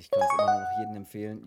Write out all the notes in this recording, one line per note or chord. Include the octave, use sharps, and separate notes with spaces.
C#5
G#5
C#6
D#5
F#5